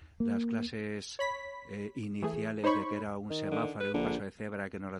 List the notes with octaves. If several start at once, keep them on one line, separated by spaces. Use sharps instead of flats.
A#3
C#5 B5 B6
E3 A3 G#4
D#4 C5 C#5 B5 C#6
D#3
D3
B4
A#1 D3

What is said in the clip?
las clases eh, iniciales de que era un semáforo y un paso de cebra que nos lo